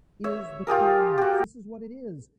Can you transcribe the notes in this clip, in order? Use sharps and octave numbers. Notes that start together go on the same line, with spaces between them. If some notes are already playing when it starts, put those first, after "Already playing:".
C#5 E5
F4 G4 G#4 A#4
F#4 G4